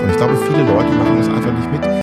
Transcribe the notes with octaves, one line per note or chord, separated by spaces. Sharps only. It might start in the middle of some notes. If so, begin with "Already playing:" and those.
Already playing: A2 E3 B3 B4
A4
A2 A3 G4
G4
E4
E2 E3 A3 D4
E4
D4
A2 E3 A3 E4
E2 E3 B3
G3 B3 D5